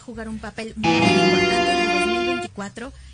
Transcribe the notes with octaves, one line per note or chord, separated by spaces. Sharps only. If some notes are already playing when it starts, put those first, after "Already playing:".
G#2 E3 G#5
G2 F#3 F4